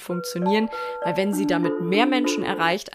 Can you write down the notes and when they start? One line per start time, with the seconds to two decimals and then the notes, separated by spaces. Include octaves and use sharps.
0.11 B4
0.42 D5 A5
0.73 B4
1.02 D5 A5
1.33 D4
1.63 F4 A4 C5
1.94 D4
2.24 F4 A4 C5
2.54 C5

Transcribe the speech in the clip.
funktionieren, weil wenn sie damit mehr Menschen erreicht,